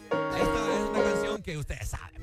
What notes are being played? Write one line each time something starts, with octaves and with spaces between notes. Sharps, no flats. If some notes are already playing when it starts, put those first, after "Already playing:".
D#3 C#4 A#4 C#5
D#3 C#4 A#4 C#5
G#3 C#4 A#4
G#3 C#4 A#4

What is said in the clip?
esta es una canción que ustedes saben.